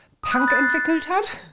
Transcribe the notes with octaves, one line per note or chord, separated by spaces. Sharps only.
D#6
F#6
B5
A6
C7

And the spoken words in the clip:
Punk entwickelt hat?